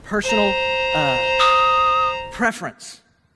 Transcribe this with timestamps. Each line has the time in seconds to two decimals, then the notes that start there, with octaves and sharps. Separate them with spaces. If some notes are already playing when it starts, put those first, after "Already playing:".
0.23 C5 A#5
1.40 D#6